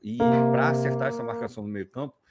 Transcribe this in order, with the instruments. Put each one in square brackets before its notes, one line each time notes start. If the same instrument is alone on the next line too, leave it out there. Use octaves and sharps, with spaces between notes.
[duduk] C3 [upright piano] A#3